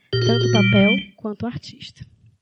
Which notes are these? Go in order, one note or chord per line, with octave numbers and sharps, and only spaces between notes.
A#2 G4
F#4
G4
F#4
G3
G3